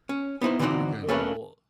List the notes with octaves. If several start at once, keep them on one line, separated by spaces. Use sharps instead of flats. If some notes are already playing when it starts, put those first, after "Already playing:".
C#4
B3 D#4 E4 C5
D3 E3 C4 D#4 F#4 D5
A3 A#3 C#4 D4 B4